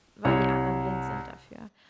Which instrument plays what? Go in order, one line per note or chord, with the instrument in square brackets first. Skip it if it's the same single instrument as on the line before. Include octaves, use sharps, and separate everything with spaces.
[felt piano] C2 C#5